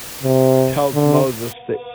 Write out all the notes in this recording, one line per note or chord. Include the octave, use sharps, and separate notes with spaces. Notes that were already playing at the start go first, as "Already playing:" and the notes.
C3
D3